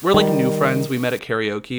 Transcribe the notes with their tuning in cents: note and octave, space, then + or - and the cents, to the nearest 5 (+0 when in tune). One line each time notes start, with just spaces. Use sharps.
D#3 -5 G3 +10